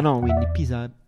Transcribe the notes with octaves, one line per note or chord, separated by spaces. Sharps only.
E2 F#5
E5
D5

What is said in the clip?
no, quindi Pisa...